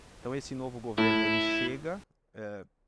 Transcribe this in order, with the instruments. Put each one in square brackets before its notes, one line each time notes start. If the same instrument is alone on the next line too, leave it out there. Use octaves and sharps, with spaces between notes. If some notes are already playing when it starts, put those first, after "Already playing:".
[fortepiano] A2 [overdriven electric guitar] E4